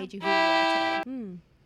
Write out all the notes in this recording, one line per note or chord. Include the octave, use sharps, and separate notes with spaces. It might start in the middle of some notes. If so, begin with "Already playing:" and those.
E4 G4